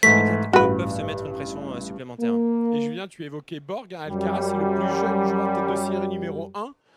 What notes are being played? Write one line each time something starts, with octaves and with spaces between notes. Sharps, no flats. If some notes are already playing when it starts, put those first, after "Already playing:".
G#2 E3 A3 B6
A1 G2 F#4 B4
A#3
F#2 G3